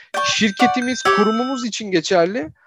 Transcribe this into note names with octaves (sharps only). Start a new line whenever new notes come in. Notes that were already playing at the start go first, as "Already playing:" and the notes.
D5 G5 C#6 G6
D5 F#5 C#6
G6
G4 C#5 G5 D6 E6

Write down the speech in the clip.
Şirketimiz, kurumumuz için geçerli